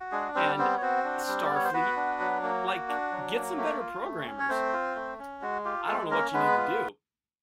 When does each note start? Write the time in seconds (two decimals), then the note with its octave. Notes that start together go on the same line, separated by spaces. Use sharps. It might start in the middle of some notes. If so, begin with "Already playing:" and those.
Already playing: F#4
0.12 G#3 D4 G#4
0.35 G3 C4 C5
0.58 B3 C4 C5
0.77 C#5
0.81 C4 F#4 C5
1.04 D4
1.28 G3
1.45 D5
1.50 B3 C#5
1.64 C5
1.73 B3 F#4 B4
1.96 D4
2.20 F#3
2.43 A#3
2.66 F#4
2.89 D4
3.12 F#3
3.35 A#3
3.58 A3
3.80 F4
4.03 A3
4.27 C#4
4.40 C#5
4.49 A3 C4 C5
4.73 F4
4.95 A3
5.19 C#4
5.42 G#3 F#4
5.65 F4 G4
5.87 G#3 A3 A4
6.10 A#3 C#4 A#4
6.34 G#3 B3 B4
6.57 F4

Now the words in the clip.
and Starfleet. Like, get some better programmers. I don't know what you need to do.